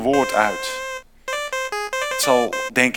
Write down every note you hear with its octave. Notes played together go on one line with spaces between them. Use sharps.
C5
C5
D5
C5
G#4
C5
D5
C5
D5
C5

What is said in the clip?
woord uit. Het zal, denk